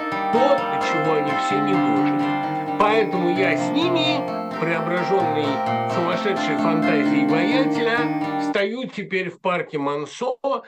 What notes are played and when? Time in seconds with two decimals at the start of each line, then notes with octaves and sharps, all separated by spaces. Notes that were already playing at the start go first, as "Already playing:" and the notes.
Already playing: A#3 D#4 A4
0.12 G3
0.33 A#3 D#4 A4
0.58 G3
0.81 C4 F4 A4 C5
1.04 G3
1.27 C4 F4 A4 C5
1.50 D3
1.73 G3 D4 F4 C5
1.96 D3
2.19 G3 D4 F4 C5
2.43 D#3
2.66 G3 D4
2.89 D#3
3.12 G3 D4
3.36 C3
3.58 F3 A#3
3.82 C3
4.05 F3 A#3
4.28 A3
4.51 C4 G4 A#4
4.74 A3
4.97 C4 G4 A#4
5.20 A#2
5.43 A3 C4 G4 A#4
5.66 A#2
5.89 A3 C4 G4 A#4
6.12 A3
6.36 D4 F4 C5
6.58 A3
6.82 D4 F4 C5
7.05 D#3
7.28 A#3 D4
7.51 D#3
7.75 A#3 D4
7.97 D#3
8.21 G3 D4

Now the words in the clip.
то, до чего они все не дожили. Поэтому я с ними, преображенный сумасшедшей фантазией воятеля, стою теперь в парке Мансо,